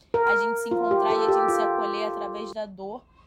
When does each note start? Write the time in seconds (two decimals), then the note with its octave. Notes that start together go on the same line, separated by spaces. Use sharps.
0.14 A#4
0.71 F4
0.91 G4
1.10 A4
1.28 G4
1.48 F4